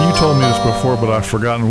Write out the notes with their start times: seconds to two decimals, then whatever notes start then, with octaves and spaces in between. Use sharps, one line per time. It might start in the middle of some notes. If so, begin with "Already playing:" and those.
Already playing: G2 G3
0.14 F4
0.42 A#3